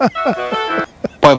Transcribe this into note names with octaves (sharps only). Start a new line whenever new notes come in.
F#4 E5
B2 F#4
A4
F2 C4 E4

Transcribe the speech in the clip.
Poi